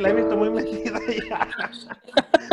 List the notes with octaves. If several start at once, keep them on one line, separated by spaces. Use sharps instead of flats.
E4 A4 D5